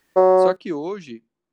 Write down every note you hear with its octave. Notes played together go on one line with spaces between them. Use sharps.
F#3